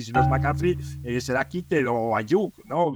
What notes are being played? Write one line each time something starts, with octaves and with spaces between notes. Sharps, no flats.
D#2 C#3 G5